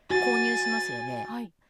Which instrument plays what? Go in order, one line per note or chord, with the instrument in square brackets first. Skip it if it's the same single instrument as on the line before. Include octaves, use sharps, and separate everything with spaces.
[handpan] F#4 [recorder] G#5 [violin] A6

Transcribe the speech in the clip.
購入しますよね。はい